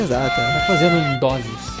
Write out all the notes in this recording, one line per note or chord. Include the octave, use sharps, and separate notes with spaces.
F5